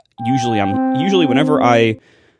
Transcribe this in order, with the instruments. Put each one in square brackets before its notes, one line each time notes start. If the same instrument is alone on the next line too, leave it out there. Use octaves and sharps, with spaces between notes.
[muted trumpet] G5
[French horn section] C4
C4